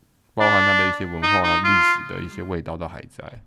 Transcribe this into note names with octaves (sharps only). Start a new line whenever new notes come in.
D4
D#4
D#4
F4